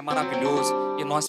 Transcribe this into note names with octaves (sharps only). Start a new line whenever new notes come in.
C4
F#3
C4
D4
G3